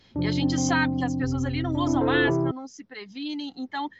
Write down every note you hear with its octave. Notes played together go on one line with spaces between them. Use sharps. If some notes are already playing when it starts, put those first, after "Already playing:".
E2 C3 F3 D4
C4
C4
C4
G1 F2 C3
D4
C4 E4
A4 C5
F4 A4
C3 E3 E4 G4